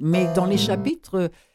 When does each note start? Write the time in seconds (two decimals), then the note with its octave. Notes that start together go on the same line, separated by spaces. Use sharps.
0.13 E3 F3
0.54 C2 A2 G#3